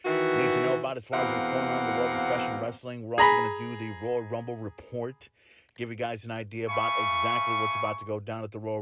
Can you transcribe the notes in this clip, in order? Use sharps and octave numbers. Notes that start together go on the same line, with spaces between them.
D#3 E3 F#4
E2 B2 A#3 C4 F5 F#5
G#4 A#5 B5
A3 F5 G#5 B5 C#6